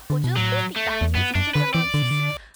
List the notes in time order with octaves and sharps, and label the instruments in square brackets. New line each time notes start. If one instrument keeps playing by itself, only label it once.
[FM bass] D3
B2
[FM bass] A2 [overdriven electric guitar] F#3
[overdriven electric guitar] A3
[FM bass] E2
[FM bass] F#2 [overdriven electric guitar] B3
[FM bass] F#2 [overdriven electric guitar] D4
[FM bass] D3 [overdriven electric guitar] B4
[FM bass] E3 [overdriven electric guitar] D5
[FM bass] D3
B2
D3